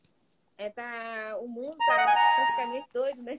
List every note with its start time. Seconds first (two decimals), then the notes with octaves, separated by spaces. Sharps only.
1.80 A#5
1.89 D#5
1.98 F#5
2.07 G#5
2.16 A#5